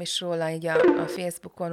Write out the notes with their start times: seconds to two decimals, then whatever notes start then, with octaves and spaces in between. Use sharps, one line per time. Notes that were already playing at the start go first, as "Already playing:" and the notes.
0.75 A#4
0.79 B4
0.84 F4
0.88 D4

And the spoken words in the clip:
is róla így a, a Facebookon,